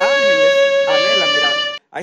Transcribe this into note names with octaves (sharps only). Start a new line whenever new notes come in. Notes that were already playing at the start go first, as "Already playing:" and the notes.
Already playing: C#5
D5